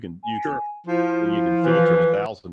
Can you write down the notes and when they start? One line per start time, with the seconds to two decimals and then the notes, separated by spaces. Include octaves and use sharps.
0.23 G#5
0.87 F3 E4
1.62 E3